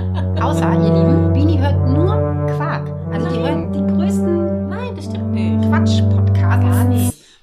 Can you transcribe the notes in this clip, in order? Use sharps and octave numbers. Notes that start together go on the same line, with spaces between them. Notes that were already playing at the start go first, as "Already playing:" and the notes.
Already playing: F#2
E3
D3
F#2
E3
G3
G2 A3
B3